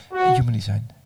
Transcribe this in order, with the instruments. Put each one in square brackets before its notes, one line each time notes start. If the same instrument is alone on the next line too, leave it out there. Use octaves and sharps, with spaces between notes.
[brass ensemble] F#4